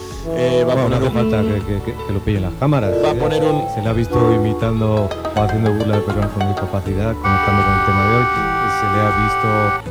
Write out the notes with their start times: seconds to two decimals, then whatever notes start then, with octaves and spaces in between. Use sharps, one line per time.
0.25 E3
1.11 A3
2.82 F4 A4 A#4 D5 D#5
3.20 B4 C5 F5 A5
3.45 G5
4.10 D4 F4 B4 F#5 A5 C#6
4.97 E5
5.11 D#5
5.25 D#4
5.37 F#5
5.49 C5
5.66 G#4
5.80 D5
5.93 A4
6.10 F4
6.22 D#4
6.41 F#5
6.57 D#3
7.24 G4 F#5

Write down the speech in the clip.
Eh, va a Bueno, no poner hace un... falta que, que- lo pillen las cámaras. Va a ¿eh? poner un- Se le ha visto imitando o haciendo burla de personas con discapacidad, conectando con el tema de hoy. Se le ha visto